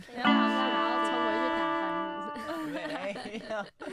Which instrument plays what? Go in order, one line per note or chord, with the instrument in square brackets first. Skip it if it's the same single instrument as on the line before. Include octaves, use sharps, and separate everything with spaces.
[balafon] A3 C#4 [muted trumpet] D4 [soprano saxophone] E4 [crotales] D6 A6 F#7